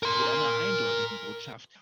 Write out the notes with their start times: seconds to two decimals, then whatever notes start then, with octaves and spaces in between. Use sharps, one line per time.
0.03 A#4 C6